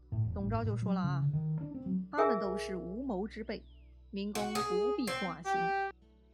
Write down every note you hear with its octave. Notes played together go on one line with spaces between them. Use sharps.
A2
E1
A1
G#2
A#2
F#3
C#3
D3
D#3
D4
C4
F#3
G#4 A#4 E5 G#5
F#4
G#4
C4
G4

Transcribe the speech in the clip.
董昭就说了啊，他们都是无谋之辈，明公不必挂心。